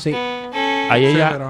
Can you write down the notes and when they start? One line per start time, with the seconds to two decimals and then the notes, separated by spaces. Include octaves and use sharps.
0.11 B3
0.52 C#4 A4
1.02 E4